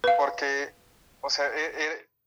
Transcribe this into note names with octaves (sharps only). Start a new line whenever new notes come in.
B4 F5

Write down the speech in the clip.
Porque, o sea, e, e,